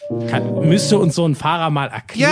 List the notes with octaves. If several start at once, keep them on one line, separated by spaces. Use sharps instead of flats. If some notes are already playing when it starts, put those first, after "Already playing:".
Already playing: D5
A#2
G3 B3 D#4
D3 C#5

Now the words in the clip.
kann, müsste uns so ein Fahrer mal erklären.